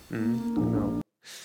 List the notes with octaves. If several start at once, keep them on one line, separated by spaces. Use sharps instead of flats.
A#3
A#3
A#1
A#1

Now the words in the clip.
Mhm, genau.